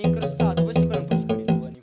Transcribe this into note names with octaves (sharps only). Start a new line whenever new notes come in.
E2
C#3
E2
E3
E2
C#3
A1
A2
A1